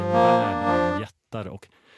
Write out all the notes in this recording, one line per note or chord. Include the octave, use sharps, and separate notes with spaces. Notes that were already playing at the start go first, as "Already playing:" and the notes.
Already playing: F3
A#3
D4
F3